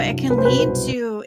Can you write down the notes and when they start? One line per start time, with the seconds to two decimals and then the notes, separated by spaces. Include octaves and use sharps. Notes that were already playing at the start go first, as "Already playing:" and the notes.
Already playing: C2 G2 F#3
0.11 C2
0.30 C2 B4
0.38 C5
0.45 B4
0.49 B2 C5
0.60 B4
0.68 C2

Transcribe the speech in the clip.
it can lead to